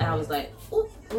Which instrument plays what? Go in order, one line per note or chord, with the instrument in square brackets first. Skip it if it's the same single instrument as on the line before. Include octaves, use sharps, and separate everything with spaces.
[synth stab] A2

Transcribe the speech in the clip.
And I was like, Ooh, I'm